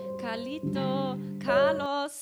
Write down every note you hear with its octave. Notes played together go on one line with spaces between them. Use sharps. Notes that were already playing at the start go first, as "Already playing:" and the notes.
Already playing: G3 C5
D3 G3
C#5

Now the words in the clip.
Carlito, Carlos.